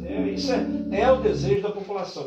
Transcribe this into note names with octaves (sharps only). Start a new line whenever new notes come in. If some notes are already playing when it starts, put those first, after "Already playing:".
Already playing: D2 F#3 B3
D4
F#3 C#4
C#4
A3 D4
C#2
C#3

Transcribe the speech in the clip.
É, isso é, é o desejo da população.